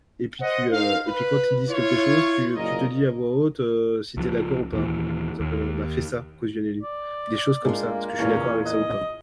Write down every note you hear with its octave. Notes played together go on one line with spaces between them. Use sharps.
C5 D#5 F#5
D#4 A#4 C5 F5
B4
E4 F4 C#5
F#1 A#2 A#4 D#5
C#2 F3
D#2 A#2 E3
D#2
D5
G#3 A#3 D4 F4
E2 A#2 C#4
D#5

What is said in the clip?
et puis tu euh, et puis quand ils disent quelque chose, tu, tu te dis à voix haute euh, si tu es d'accord ou pas. Simplement, bah fais ça, Causionelli. Des choses comme ça. Est-ce que je suis d'accord avec ça ou pas?